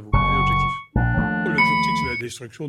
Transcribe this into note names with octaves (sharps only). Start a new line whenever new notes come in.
F#1 F2 C#6
A#1 D4
D#2 F3 A3
B5 C#7